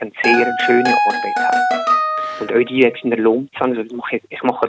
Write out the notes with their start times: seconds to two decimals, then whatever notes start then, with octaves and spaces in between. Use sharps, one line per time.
0.24 G#5
0.34 F#5
0.59 F#5
0.85 G#5
1.10 G#5
1.36 F#5
1.52 F#5
1.71 E5
1.87 D#5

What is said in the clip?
eine sehr schöne Arbeit hat. Und auch die jetzt in der Lumps, also ich mache, ich mache